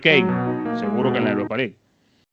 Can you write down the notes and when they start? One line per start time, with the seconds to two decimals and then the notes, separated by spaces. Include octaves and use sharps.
0.10 F#3
0.29 B2
0.47 D#4
0.65 A#3
0.83 G#3
1.02 B2
1.20 D#4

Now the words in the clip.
Kane? Seguro que en la Europa League.